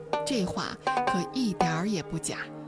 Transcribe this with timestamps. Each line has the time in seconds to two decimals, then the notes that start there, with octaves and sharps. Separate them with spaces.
0.13 D4
0.87 C4
0.97 B3
1.07 C4
1.61 B3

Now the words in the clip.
这话可一点儿也不假。